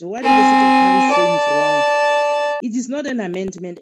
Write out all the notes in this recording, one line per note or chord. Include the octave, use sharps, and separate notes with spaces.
C4 G#5
D5 A5